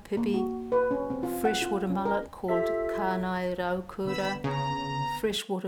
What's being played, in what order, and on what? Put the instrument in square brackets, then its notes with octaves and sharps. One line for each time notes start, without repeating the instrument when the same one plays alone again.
[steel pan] A#3
F#4
B4
C#4
C4
F4
F#5
F4
C#4
A#4
[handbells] F4 G4 A4 E5 E6 B6
[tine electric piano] D3 B3 [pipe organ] B5 E6
[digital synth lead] C#3 [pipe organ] A#5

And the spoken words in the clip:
pipi, freshwater mullet called kanae raukura, freshwater